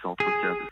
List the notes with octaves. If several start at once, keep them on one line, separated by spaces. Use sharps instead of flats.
G#4